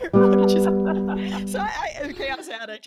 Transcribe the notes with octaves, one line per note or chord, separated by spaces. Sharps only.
G3 B3